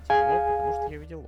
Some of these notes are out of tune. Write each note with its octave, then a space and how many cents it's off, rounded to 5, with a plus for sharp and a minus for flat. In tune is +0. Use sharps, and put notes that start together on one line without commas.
G#4 +0 F5 +0 G#5 +0